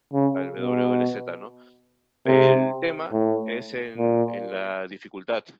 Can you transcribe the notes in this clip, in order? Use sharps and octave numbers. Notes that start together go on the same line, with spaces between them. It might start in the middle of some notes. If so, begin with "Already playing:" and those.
C#3
B2
C3
A2
A#2